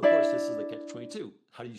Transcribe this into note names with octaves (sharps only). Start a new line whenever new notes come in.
D4 E4 D5 E5